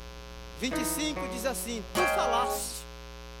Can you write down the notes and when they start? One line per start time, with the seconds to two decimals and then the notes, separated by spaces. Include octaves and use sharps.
0.71 E3 D#4
1.16 F#3
1.95 G#3 A#3 C#4 C5 G5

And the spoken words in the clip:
25 diz assim: Tu falaste,